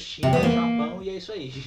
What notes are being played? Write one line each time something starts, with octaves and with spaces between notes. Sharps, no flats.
C3
B3
A#3